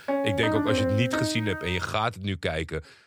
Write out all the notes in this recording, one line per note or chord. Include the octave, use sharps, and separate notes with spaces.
C#4
D#4
D4
C4
C4
D#4